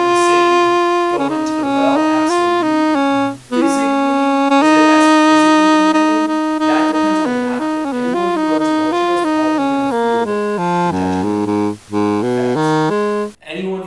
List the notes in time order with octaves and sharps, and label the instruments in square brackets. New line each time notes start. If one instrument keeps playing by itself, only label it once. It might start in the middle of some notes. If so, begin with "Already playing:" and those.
Already playing: [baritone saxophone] F4
C#4
D#4
C#4
D#4
F4
D#4
C#4
B3
C#4
C#4
D#4
D#4
D#4
D#4
D#4
B3
D#4
C#4
B3
F4
D#4
D#4
F4
D#4
C#4
A#3
G#3
F3
F#2
G#2
G#2
G#2
B2
D#3
G#3